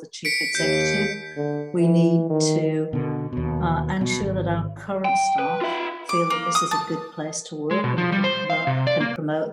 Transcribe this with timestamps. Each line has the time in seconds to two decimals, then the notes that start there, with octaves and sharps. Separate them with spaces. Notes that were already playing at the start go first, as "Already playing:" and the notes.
0.25 B6 C#7 D7
0.55 D#2 G6
1.37 D3
1.77 E3
2.29 D#3
2.93 B2 D3
3.33 D#2 B2
4.01 B2
4.20 G#1
5.05 G5
5.39 B4
5.61 F4 E5
6.09 D6
6.30 A#3
6.55 D#6
6.71 A5
7.71 G#3
7.84 B2
7.98 F3
8.12 G3
8.24 C5
8.50 F5
8.67 C3
8.87 D5
9.01 A#3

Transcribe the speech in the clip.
the chief executive we need to uh, ensure that our current staff feel that this is a good place to work and can promote, can promote